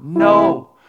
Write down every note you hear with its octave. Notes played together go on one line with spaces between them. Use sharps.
C3 E3 A3 E4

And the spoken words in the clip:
No.